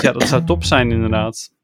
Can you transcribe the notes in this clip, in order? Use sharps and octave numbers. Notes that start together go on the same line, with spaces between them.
B3
E3
E2
F1
G#1
F2
F2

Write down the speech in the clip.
Ja, dat zou top zijn inderdaad.